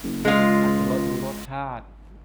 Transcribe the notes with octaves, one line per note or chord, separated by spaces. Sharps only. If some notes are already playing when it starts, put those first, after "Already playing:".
F#1
C#2 G#3 F4